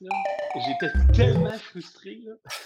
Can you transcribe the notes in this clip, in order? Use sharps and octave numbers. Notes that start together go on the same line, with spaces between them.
G5
D5
D5
F#5
F5
G6
C2
G#2
C3
E3